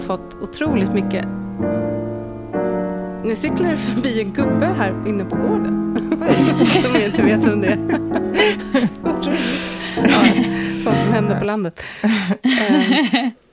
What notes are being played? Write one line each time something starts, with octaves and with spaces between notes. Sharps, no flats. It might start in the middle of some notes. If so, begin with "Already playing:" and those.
Already playing: F3 A3 C#4
A#2 G3 B3 D#4
A2 F3 A#3 D4
F#3 A#3 D4 F#4
C3 F3 G#3
A2 F3 A3 C4 D#4
E3 G#3 C4
C#3 F#3 B3 D#4 F#4
A2 E3 A3 C#4
G#3 C#4 F#4
F#3 B3 E4 G4
C3 E3 G3 A#3
C#3 F#3 A#3